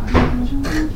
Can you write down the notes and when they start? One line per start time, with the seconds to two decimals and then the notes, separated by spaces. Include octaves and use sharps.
0.09 B3
0.31 B3
0.50 C#4
0.70 D#4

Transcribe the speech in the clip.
좋았을